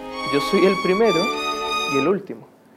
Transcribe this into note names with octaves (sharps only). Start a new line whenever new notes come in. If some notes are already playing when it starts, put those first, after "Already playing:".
Already playing: C4 D#4 G#4
C#6
A3 D4 F#4 A4 D6
D#6
D#6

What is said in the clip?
yo soy el primero y el último,